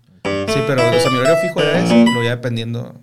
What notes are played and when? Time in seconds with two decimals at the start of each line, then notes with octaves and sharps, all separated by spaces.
0.25 G2
0.48 A3
0.78 E4
0.92 E3
1.05 D5
1.25 E5
1.58 D3
1.74 A#1
1.90 A#2
2.06 B5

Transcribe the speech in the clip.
Sí, pero, o sea, mi horario fijo era ese y lo ya dependiendo.